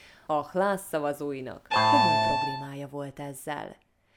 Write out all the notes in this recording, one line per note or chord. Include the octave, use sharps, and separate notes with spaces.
A2 C5 G#5 A5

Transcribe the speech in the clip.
a Hlász szavazóinak komoly problémája volt ezzel.